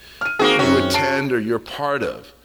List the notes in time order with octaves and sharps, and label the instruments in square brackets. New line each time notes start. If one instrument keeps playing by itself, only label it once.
[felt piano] F6 D#7
[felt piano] D#3 C4 [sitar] A#3 F#4 G#4
[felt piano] F#2 D#3 C4 [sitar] C#4 F#4
[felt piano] A5 C7 D7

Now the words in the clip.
you attend or you're part of,